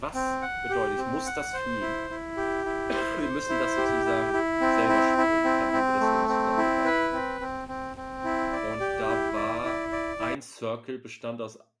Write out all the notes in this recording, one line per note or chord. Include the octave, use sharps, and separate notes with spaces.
C4
F#5
G4
C4
F#5
C5
E4
E4
G4
E4
C5
C5
E4
G4
E4
E4
C4
E4
E4
C4
C4
A3
C4
E4
B4
C4
C4
C4
C4
E4
D5
G4
E4
D5
E4
D5
E4